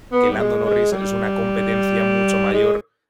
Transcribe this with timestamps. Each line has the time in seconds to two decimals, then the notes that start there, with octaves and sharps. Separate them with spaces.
0.11 B3
0.30 G3
0.38 G#3
0.65 G#3
0.92 G3
2.53 G#3